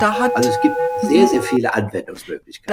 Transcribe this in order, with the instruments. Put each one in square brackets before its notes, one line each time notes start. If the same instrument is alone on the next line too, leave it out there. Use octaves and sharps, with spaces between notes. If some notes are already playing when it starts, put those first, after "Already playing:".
Already playing: [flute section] G#5
B4
B4
G#5
G#5
F#4
A#4